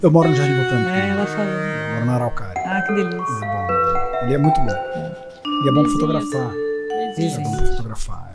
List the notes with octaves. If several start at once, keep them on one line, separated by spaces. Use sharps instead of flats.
F#4
D#3
F#5
C#5
A4
C#6
F5
B4
F#5
E5
G5
C5
D4
A4
F#5
F#4